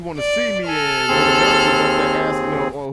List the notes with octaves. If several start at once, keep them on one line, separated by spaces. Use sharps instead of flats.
D5
A4 G#5 F6
D#2 C4 G#4